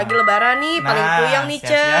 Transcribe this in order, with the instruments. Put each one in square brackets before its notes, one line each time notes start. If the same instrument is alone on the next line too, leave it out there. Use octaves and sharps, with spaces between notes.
[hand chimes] D#6 B6